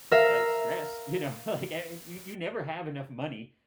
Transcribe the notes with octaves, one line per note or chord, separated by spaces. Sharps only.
A#4 E5 F5